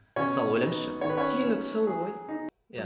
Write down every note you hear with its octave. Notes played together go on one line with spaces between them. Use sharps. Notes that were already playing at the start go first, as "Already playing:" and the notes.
B2 C#4 C#5
F#3 B3 D#4
D#3 C#5
B4
C#4 C#5
F#3 C#4
F#3 G#4
D#4